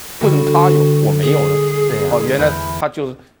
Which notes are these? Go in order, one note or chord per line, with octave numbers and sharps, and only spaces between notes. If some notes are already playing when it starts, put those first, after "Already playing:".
D3 G3 F#4
G#4
G#3
E2 B4 G6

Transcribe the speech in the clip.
为什么他有我没有呢？对呀，哦，原来他就是